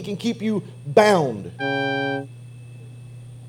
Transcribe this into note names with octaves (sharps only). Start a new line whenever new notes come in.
C#3 G5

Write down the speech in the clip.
can keep you bound.